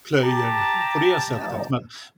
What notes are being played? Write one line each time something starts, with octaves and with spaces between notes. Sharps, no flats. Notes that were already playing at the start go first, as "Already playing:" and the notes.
G4 A5 A#5